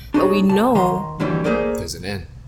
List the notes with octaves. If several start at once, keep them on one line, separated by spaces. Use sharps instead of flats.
D4 D#4 F#4 G#4 C5 C#5
C2 A5
D#3 D#5 A#5 C6
D#2 D3 E3 F#3 G3 C#4
A3 A#3 G#4 A#4 C5 D5